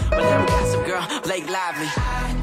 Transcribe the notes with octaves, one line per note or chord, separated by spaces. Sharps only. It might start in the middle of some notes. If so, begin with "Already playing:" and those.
D#5
B4
C#4
B4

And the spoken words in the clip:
But let them gossip, girl, Blake Lively.